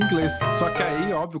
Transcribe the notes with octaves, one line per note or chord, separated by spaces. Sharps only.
C3 G5
E2 D5
A#2 C#3 G#3 F#4 D#5 E5 C6
D3 G4 A#4 F#5
F6